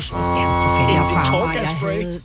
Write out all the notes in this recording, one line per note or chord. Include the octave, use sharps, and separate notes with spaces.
F2 C#6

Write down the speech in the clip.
så? Jamen for fanden, En- jeg fra. Jeg havde,